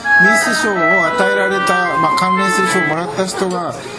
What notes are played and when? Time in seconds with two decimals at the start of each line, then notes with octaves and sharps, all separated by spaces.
0.05 G#5
0.25 E5
0.40 D#4
0.76 E5
1.05 B4
1.50 G4
1.85 C6
2.37 A4
2.66 E4